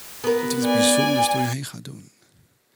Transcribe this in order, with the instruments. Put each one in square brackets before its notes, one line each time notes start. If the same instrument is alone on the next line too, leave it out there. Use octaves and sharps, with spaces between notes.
[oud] B3 A#4
[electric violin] D5 G#5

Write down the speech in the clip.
dat hij iets bijzonders door je heen gaat doen.